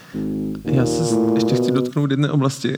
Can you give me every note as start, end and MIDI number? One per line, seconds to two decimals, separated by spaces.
0.13 0.57 32
0.66 1.00 39
0.66 1.84 46
1.10 1.50 45
1.50 1.86 47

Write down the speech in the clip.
Já se ještě chci dotknout jedné oblasti.